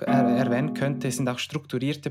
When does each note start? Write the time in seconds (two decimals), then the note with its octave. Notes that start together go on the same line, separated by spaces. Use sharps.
0.07 B2 G#3 B3 F5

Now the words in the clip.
er erwähnen könnte, sind auch strukturierte